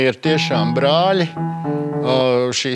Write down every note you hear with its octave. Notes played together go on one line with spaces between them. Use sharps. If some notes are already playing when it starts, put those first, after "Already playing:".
E3
E3
E3
D3
D3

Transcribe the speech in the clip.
ir tiešām brāļi. šī